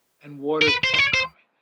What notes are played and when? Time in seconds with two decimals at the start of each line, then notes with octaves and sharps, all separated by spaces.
0.62 A#4
0.68 B4
0.84 C5
0.95 C5
0.99 C#5
1.14 C5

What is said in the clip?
and water kept coming,